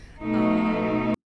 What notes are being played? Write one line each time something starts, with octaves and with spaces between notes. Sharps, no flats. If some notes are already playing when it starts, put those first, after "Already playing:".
B2 A3 D#4